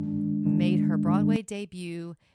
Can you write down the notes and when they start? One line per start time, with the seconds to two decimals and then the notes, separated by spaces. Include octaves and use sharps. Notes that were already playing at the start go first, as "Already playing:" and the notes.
Already playing: G2 D#3 G#3 D4
0.44 G2 D#3 G#3 D4
1.05 G2 D#3 G#3 D4